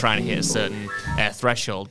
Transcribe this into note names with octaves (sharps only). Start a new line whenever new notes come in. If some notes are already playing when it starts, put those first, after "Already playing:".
F3 A#3 F#4
D#3 F3 G#3 C#4
B3 G4 A4 B4
A#6 B6
C#6 E6 G#6 A6
B1 F2 A2 D3 A#5